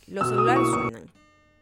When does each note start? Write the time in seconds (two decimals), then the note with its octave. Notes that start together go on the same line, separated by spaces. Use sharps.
0.21 B2 E6
0.38 D#6
0.47 A#3 E4
0.56 C#6
0.73 B2 C#6